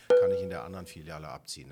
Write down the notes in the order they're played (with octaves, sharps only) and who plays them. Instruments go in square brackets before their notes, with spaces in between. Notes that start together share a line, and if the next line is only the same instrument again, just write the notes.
[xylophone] B4